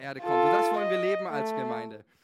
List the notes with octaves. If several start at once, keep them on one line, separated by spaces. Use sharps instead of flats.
F4 A4
D#5
A3